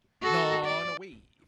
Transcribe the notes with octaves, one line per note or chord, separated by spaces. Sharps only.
F#4 A4
D5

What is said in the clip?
No, no, güey.